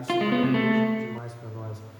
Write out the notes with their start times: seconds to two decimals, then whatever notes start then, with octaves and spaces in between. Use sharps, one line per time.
0.10 F4
0.21 G#3
0.32 B3
0.43 C3
0.54 A3